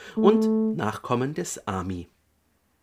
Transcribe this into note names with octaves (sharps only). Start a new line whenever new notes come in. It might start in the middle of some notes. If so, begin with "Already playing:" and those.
A3